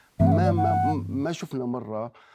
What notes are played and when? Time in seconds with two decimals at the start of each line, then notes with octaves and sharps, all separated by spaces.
0.20 G2 E3 A3 E5
0.27 F#5
0.32 E5
0.45 D5
0.57 F#5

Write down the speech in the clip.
ما ما ما شفنا مرة